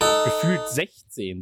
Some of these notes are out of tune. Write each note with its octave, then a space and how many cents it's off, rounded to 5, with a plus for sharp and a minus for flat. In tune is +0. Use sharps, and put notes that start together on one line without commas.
D#4 +0 A4 +0 F#5 +35